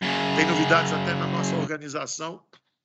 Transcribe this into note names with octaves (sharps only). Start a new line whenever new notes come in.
F#2 C#3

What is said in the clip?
tem novidades até na nossa organização